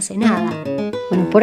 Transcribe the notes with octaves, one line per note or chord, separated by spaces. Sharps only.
A3
F4
D#3
C#3
G#3
B4
E2